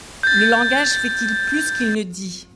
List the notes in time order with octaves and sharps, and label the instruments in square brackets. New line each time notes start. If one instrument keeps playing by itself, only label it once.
[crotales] G6 A6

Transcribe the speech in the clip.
Le langage fait-il plus qu'il ne dit?